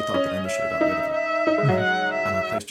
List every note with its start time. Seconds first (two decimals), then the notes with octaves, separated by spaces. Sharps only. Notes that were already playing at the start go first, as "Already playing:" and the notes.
Already playing: D#5
0.14 C#4
0.47 E5
0.81 D#4
1.13 E5
1.47 D#4
1.58 G#3
1.69 F#3
1.80 F#5
2.13 E5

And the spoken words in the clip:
thought that Enda should have got rid of her and replaced